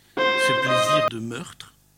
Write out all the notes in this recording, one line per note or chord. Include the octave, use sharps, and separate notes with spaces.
C5
D#5